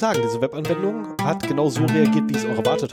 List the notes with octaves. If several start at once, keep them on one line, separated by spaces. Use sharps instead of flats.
A#4
D#3
G3
E4
B2
A3
D4
A3
B4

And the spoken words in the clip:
sagen? Diese Webanwendung hat genau so reagiert, wie ich es auch erwartet